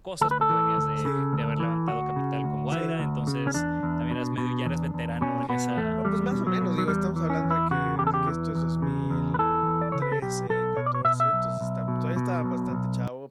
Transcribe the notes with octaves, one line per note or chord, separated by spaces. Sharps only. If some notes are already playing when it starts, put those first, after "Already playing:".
D2 A4
B4
A4
E3
D2
C#3
D2
E3
D2 F#4
C#3
D2
E3
D2
C#3
C#4
E2 D4
E2
B2
B2
E2
E2
B2 C#4
B2 B3
E2 A3
E2 G3
B2
F#3
B2
F#3
E2 G3
E3
C#4
E2
E4
C#3 F#4
E2 G4
A4
G4
E3
E2
C#3
E2
B4
E3 A4
E2
D5
C#3 C#5
B4
A4
B1 G4
B1 A4
B2 C#5
D5
C#5
B2 E5
E5
B1
B1
B2
B2
B1
B1